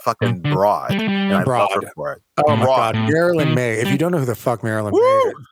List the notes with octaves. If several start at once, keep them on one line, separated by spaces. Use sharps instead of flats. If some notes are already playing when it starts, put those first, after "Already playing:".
A#2
D3
G3
A3
G3
A2
A2
D#3
G3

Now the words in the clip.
fucking broad, and I love her for it. Oh my god, Marilyn Maye. If you don't know who the fuck Marilyn Maye is,